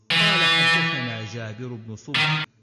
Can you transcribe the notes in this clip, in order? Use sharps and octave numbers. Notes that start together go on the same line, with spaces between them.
E3
D#3